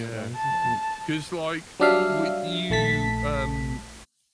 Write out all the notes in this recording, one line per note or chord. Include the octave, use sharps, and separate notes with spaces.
A5
F#3 G3 D4 E5 F5
A#1 A3 A5 B6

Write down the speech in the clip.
Yeah, isn't yeah. Because like with you um